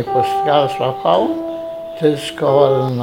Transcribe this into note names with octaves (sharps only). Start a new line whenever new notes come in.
G4
E4
G#4